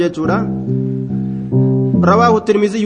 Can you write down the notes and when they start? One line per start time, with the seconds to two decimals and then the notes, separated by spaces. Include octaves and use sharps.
0.24 C2
0.67 C3 G3
1.09 C2
1.51 C3 G3
1.94 F2